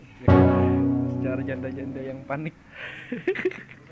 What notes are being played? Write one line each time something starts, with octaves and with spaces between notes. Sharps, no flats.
F#2 B2 C#4